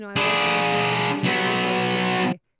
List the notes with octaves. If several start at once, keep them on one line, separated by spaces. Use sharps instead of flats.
D4 G#4
F#3 B3